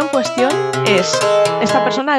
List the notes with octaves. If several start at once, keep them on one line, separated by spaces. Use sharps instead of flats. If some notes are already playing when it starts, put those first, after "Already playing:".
C#4
D#4
E4
F#4
C3 G#4
C3
A4
D#3
C5
G#3 A4
E3
G#3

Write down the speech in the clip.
en cuestión es, esta persona